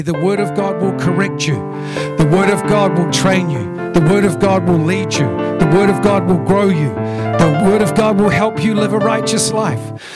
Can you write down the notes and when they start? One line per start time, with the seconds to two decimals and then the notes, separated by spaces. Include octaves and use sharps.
0.14 D3 C5
0.37 D3 F5
0.60 A3 D5
0.83 C3
1.05 D3
1.28 D3
1.51 G3
1.73 D3
1.96 D3 C5
2.19 A3
2.34 G4
2.42 G3 A4
2.64 D3
2.87 G3
3.09 C3
3.32 F3
3.55 F3
3.78 A3 F4
4.00 C3 F4
4.23 A2
4.45 A2
4.68 D3
4.92 A3
5.14 F3 D4
5.37 A3 D4
5.59 G3 F4
5.72 G4
5.82 C3 F4
6.05 A2 A4
6.27 G3
6.50 A3
6.73 A3
6.97 A2
7.18 A2
7.25 F5
7.33 D5
7.41 A2 C5
7.54 F5
7.64 G3 D5
7.82 D5
7.86 D3 F5
8.10 G3
8.24 D5
8.32 A3 F5
8.55 D3
8.77 C3 D5
9.00 C3 D5
9.23 A3
9.46 D3
9.69 A2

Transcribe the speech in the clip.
The word of God will correct you. The word of God will train you. The word of God will lead you. The word of God will grow you. The word of God will help you live a righteous life.